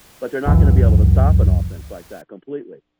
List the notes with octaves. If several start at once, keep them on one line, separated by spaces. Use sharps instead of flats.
G#1 C#2 F#2 E3